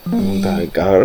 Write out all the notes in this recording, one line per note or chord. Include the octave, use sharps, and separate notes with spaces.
F3
A#3
G3